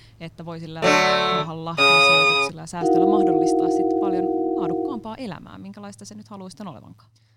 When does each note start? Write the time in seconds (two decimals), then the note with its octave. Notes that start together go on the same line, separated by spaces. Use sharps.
0.82 D3 F#3 A3
1.78 C#3 D#6
2.81 D#4 E4 F#4 A#4 F5 F#5